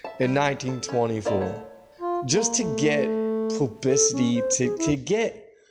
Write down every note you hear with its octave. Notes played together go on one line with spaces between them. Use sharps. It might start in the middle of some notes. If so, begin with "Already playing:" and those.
E5 A5
G3 G4
A4
C#4 G4
A#3 E4 F4 D5 D#5
A3 C#5 F#5
F4
A#3
A3
A4
C#4
C5
G#4
E4